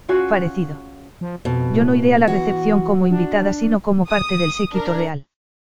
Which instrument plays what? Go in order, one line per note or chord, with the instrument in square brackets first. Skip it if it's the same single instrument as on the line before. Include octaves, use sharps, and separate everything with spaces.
[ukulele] C#4 F4 F#4 G#4
[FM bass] F3
[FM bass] F2 [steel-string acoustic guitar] B2
[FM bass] A2
[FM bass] E3 [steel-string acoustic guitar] F#4
[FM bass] D4
[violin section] D#6
D4 A#4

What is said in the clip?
parecido. Yo no iré a la recepción como invitada sino como parte del séquito real.